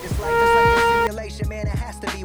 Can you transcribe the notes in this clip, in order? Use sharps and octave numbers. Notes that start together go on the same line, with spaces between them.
A#4